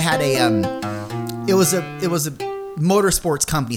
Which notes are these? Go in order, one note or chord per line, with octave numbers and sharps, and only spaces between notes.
C4
E4
C4
G#2
A#2
D3
G4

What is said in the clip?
had a, um, it was a, it was a motorsports company.